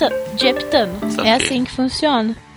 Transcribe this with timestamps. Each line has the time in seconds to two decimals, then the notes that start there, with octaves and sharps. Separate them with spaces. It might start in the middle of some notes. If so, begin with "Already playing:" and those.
Already playing: A3 E4 G4
0.11 C5
0.41 D4 G4 C5
0.56 D5
0.72 D5
1.02 A3 D4 G4 E5